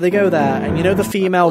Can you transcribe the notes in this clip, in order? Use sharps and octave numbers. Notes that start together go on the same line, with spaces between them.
A2 G3 C#4
G2 E3 A3
G1 F#2 E3
A2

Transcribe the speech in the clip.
they go there, and you know the female